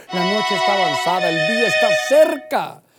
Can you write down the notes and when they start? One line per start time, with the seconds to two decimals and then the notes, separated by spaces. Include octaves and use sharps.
0.12 F#4 E5 F#5 B5
1.18 D#5 F#5 A6